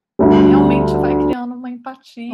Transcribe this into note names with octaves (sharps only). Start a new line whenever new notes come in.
D2 D3 G3